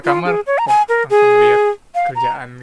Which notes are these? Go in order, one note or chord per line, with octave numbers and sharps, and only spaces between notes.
F4
G#4
C#5
A#5
G#5
A#4
G#4
F5
A#5